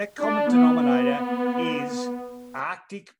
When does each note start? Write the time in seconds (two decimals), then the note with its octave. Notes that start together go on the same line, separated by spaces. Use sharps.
0.20 D4
0.52 B3
0.82 B3